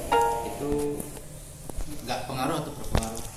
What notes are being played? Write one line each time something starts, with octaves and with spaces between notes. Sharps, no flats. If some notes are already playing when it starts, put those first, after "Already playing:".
A#4 F5 G#5 A#5